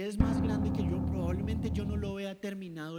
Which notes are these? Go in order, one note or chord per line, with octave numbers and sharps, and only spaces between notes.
D#1 E2 G2 C4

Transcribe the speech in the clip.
es más grande que yo, probablemente yo no lo vea terminado